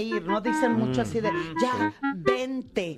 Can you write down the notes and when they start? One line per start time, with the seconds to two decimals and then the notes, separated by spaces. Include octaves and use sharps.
0.11 F4
0.29 E4
0.46 D#4
1.25 E4
1.33 F4
1.56 E4
1.80 D#4
2.03 C#4
2.26 G4